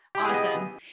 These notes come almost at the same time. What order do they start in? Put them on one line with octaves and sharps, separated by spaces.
G4 E4 G#4 B3 D#5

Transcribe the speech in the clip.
Awesome.